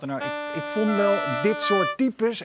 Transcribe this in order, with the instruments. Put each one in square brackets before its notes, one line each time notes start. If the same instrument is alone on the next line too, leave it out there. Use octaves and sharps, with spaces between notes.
[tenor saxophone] D4
[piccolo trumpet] E5
D5